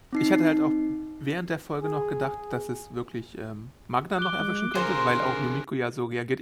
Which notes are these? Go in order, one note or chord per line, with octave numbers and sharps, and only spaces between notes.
C4 D#4 C7
G#4
D6 F#6 G7
D3 F4 G#4 A#4 C5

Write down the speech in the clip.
Ich hatte halt auch während der Folge noch gedacht, dass es wirklich ähm, Magda noch erwischen Mhm. könnte, weil auch Yumiko ja so reagiert.